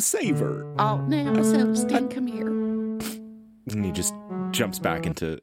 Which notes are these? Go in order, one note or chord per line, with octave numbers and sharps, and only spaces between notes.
D3
C#3
A3
B3
A3
G#3
F#3
E3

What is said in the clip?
save her. Oh, now, Celestine, come here. And he just jumps back into